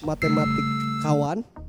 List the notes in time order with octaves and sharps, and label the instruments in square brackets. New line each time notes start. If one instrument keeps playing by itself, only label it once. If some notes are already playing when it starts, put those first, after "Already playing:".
[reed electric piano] C#3 G3 A3 [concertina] E6 [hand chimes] C7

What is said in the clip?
matematik kawan.